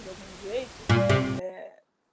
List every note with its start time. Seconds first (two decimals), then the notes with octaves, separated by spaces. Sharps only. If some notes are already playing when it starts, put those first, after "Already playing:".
0.90 A#2
1.09 C3